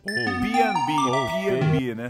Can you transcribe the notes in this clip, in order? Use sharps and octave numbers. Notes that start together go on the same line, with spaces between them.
A6
B3
G5
A#5
D6
E5
D#3